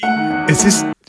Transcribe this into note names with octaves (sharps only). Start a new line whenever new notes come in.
A3 F#5
D#3
E2
F#3
A3
D#3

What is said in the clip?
es ist